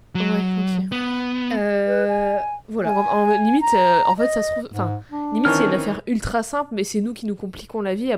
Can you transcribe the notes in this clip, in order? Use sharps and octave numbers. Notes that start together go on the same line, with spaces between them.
F#3
B3
B4
G#5
G#5
A#5
D#5
G#2
D4
D#3 E3 C4 C#4 A#4 C#5 F6